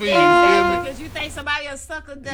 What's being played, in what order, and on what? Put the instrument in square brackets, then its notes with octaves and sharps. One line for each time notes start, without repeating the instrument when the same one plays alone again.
[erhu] F4